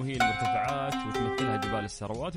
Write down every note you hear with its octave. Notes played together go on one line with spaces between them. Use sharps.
C4 F#5
C4
C4
C4
G4
C4
G4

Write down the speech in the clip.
وهي المرتفعات وتمثلها جبال السروات